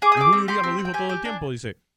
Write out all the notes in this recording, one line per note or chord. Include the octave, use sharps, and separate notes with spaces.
G#4 D6
D#6
C4 D6
C4
G4 C6
C4
C4
G5
G4 G#5
G4
D4